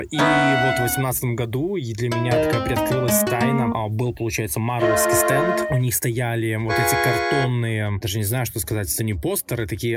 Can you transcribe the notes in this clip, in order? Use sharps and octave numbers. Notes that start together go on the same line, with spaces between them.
B3 C#4 D#4 E5 F#5
E4
D#3
C4
D#4
D4
G#3
F#4
A#3
A3 F4 D#5
F4 G#4 B4 G#5 C#6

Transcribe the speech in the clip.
И вот в 18 году и для меня такая приоткрылась тайна. А, был, получается, марвелский стенд. У них стояли вот эти картонные, даже не знаю, что сказать, это не постеры, такие